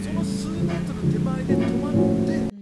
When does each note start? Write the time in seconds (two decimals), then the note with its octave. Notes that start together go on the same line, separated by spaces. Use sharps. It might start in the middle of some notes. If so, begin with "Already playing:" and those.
Already playing: G2 E3 A3 C#4
0.11 G2 E3 A3 C#4
0.57 F2 D3 F3 G#3
1.02 F2 D3 F3 G#3
1.48 A2 F3 A#3 C#4 F#4
1.94 A2 F3 A#3 C#4 F#4